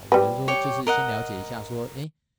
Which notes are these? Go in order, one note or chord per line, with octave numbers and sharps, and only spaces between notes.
G3 C4 B4
G4 C#5 C#6
A#4 D#5 F#5